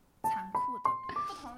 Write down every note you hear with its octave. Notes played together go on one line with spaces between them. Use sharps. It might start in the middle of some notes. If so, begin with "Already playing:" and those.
A5
B5
C6
D6